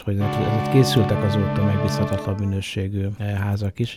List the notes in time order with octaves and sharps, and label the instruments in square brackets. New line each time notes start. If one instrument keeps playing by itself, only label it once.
[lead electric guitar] C#2 [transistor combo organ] D4 [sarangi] F#4
[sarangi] A3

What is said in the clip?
hogy ezért készültek azóta megbízhatatlan minőségű házak is.